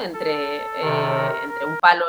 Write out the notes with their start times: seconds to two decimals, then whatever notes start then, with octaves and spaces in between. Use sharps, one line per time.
0.14 A4
0.81 C3 D#3
1.16 A#4
1.49 A#4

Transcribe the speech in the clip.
entre, eh, entre un palo